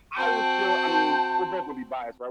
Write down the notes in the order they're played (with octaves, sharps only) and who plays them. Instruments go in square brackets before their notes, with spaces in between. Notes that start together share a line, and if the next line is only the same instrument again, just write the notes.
[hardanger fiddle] C4 F#4 [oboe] G5 [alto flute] A5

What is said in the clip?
I, I would still. I mean, we're both going to be biased, right?